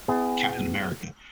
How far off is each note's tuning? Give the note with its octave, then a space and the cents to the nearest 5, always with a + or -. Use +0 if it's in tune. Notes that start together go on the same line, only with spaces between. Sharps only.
B3 +35 E4 +0 G#4 +0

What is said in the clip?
Captain And- America.